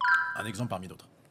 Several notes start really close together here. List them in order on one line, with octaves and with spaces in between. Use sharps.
B5 F6 G6 E6